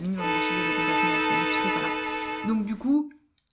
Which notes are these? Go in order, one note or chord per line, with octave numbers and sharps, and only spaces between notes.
D#4 A4 B4 A5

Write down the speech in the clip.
minimum branché développement personnel, sinon tu serais pas là. Donc du coup,